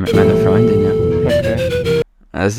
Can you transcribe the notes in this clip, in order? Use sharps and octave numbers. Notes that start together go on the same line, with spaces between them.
A#4
A#1 A2 E3 G3 A4
F#1 E2 B2
D5
C#5
C5
B4
C3 E3 A#4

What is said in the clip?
mit meiner Freundin, ja. Okay. Es